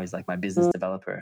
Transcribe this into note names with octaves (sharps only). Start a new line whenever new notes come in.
F3